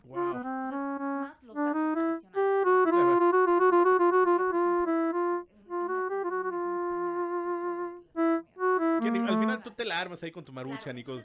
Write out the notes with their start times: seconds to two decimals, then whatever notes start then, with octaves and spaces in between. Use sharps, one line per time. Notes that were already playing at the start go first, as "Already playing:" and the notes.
0.15 F4
0.33 B3
0.43 C4
0.71 C#4
0.98 C#4
1.54 D4
1.74 D#4
1.95 E4
2.36 G4
2.65 F#4
2.85 E4
2.91 F4
3.20 F4
3.33 F#4
3.46 F4
3.60 F#4
3.72 F4
3.85 F#4
3.99 F4
4.12 F#4
4.26 F4
4.39 F#4
4.52 F4
4.86 E4
5.13 F4
5.68 F4
5.88 F#4
6.10 G4
6.24 F4
6.31 F#4
6.43 F#4
6.51 F4
8.17 E4
8.58 F#4
8.79 E4
9.00 A#3
9.28 A3